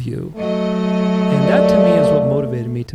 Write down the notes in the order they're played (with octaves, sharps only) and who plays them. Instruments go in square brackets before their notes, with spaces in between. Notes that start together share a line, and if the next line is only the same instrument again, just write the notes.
[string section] F#3 D#5 [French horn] A3
[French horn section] D#2 D5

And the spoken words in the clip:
you. And that to me is what motivated me to